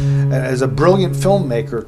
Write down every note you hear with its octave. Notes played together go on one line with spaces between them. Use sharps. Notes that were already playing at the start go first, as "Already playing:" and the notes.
Already playing: C#3
C#3